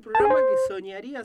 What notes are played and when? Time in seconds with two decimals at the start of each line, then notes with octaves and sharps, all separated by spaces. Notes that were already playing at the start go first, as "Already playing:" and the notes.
0.15 A5
0.20 G#4
0.25 G#5
0.30 C5